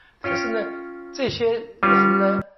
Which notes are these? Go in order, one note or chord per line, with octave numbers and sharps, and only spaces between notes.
C#4 F4 C#5 G5
G3 B3 C#4 F4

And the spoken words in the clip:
可是呢，这些人呢，